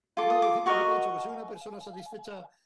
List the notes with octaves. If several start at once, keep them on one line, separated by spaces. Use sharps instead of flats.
F4 A4 D6
D#6
D6
F#4 A#4 D#5 C#6